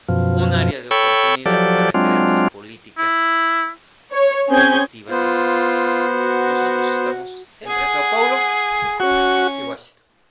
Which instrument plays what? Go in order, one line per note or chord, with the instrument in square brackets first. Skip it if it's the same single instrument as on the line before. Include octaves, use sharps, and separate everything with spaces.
[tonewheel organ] F#2 B2 F3
A4 C#5 G5 B5 C#6 E6
F3 F#3 G4 A4 D5
F#3 G#3 C4 D4 F4
[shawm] E4
[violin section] C#5
C4 C#4 G#4 G6 G#6
[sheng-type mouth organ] B3 C5 [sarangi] F4
[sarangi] F#4
[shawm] G#4 [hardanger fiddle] F#5 G#5
[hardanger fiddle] C#4 C#6 [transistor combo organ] F#4